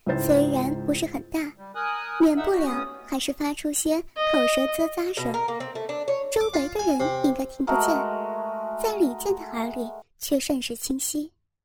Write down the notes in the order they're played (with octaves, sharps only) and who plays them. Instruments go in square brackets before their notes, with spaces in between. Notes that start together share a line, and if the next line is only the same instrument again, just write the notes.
[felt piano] C#2 G#2 E4 C5 A6
[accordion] G3
A#4 G#5 D#6 F#6
D2 D3 D#4 E5 F#5 E6
D3 F#4 G4
A2 B3 C#4 D#6
[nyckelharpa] D#5
[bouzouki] B2
A#4
A#3
C4
A3
D4
C#5
[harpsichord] D6
F4
G#5
C3
[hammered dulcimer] G#3 A3 F#4 A#4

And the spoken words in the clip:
虽然不是很大，免不了还是发出些口舌啧咂声，周围的人应该听不见，在李健的耳里却甚是清晰，